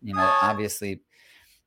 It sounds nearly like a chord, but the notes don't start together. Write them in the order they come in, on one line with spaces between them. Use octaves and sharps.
D#6 G#5 A5 C#5